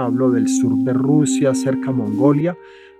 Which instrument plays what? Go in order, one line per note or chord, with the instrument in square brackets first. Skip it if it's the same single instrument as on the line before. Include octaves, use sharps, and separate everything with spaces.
[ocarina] C4
C4
D4